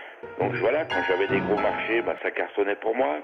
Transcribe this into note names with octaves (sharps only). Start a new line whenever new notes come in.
A#4
B2
D7
G5 A#5 F#6 G#6 C7 F7
F#1 C#2 C3 E4
A4 D#5 E5 G#5 E6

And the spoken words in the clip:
Donc voilà, quand j'avais des gros marchés, bah, ça cartonnait pour moi.